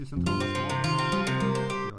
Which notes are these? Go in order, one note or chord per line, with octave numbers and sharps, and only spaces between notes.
F2
G2 F4
C4
F3
C3
D#3 F4
C4
F3 G3
C3
G3 A#3
C5
G4